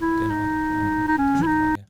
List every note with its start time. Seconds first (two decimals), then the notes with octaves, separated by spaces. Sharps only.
0.02 E4
0.30 D#4
1.08 D#4
1.18 C#4
1.42 E4
1.47 D#4